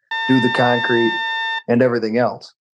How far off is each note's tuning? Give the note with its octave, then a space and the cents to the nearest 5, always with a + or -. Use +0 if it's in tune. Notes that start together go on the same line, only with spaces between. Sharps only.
A5 +40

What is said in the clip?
do the concrete and everything else.